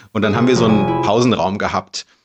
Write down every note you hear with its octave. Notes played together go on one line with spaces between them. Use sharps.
G#4
C3
F1
G#5
E4